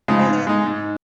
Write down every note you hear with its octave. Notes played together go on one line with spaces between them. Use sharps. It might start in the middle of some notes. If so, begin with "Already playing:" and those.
C#3 F3 G#3 D#4
G#2
G#3 D#4
G#2